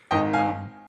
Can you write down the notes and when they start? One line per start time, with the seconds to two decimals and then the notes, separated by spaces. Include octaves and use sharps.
0.11 G#1 G#2 D#3 D#5 G5
0.33 F5 G#5